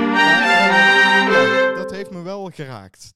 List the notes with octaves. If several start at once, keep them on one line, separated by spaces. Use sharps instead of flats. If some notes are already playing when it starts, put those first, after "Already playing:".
Already playing: G3 A#3 D4
G5 A#5
G3 C4 F5 A5
G5 A#5
A4 C5